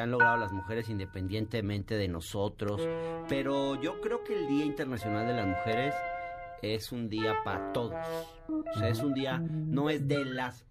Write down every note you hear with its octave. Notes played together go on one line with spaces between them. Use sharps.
A#5 F#6
E3
E4
G#4
G#4
C5 F5
A4
G2
E3
D#4
E5
E5
G#5
E3
D#3
B4
C#3
F6
G6